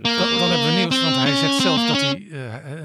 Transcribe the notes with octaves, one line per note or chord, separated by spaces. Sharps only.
A#3
C4
C#4
C4
A#3
C#4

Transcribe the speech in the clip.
Dus dat Dan, wordt, dan hebben we nieuws, want hij zegt zelf dat hij eh,